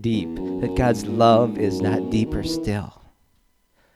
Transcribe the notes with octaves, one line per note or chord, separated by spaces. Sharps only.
E2
F#2
F#2
G#2
A#2
G#2
F#2
F#2
B2
D#3
E3